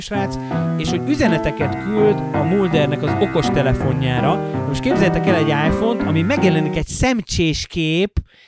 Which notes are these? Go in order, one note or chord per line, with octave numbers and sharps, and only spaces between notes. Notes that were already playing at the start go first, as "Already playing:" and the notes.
C3
E3 B3 E4
B2
A3 E4
C2
C3 D#3
C2
B2 G3
C2
B2 G3
D#2
D#3 G3
C3
E3 G3 D#4 F#4
A2
G3 C4
G2
D#3 F#3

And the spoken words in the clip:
srác, és hogy üzeneteket küld a Muldernek az okos telefonjára. Na most képzeljétek el egy iPhone-t, ami megjelenik egy szemcsés kép,